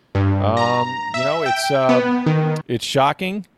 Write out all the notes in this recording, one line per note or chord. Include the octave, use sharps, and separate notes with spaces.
G2
A#5
E5
G5
B3
D#3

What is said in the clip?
um, you know, it's uh, it's shocking.